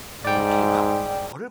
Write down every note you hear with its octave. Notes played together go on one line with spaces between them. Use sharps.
G#2 D5 G5